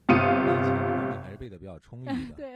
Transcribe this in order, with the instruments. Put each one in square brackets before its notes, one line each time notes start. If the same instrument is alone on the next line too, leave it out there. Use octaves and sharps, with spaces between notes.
[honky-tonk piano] G1 C3 F4 D#6 C#7 D#7